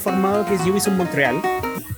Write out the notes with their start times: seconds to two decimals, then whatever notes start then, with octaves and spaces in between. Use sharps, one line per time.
0.08 C4 F#4
0.34 F4
0.47 A#2
0.59 F#4
0.85 C#4 G#4
1.00 F4
1.05 D#4
1.24 D#3 D#4
1.44 F#4
1.63 C4 A#4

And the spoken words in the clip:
formado, que es Ubisoft Montreal.